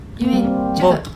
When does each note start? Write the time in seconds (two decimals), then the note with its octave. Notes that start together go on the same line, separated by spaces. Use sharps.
0.22 A#3
0.33 G3
0.44 C4